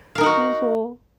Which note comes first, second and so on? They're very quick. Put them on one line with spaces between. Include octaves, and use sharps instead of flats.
F5 A#4 D#4 F#5 F#4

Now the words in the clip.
就是说